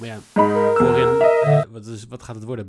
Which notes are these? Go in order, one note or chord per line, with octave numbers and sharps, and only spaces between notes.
G#2 D#4 B5
A#4
E2 E6
D#5 E5
D3